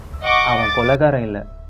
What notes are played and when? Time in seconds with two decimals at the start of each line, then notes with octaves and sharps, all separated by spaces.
0.22 D#5 F#5 C#6 D6
0.55 D6 A6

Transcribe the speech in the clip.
அவன் கொலகாரன் இல்லை